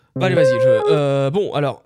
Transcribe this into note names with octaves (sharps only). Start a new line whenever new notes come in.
C3
C5
G#4